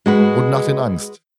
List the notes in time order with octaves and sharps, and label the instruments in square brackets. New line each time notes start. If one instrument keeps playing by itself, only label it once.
[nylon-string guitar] G#3 F#4 B4